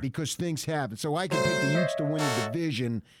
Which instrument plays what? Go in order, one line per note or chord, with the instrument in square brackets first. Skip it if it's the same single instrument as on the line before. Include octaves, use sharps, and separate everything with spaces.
[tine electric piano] F#3 G3 A3 [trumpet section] C5
[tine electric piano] C#5 D#5 E5
[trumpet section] A#3 F#4 A4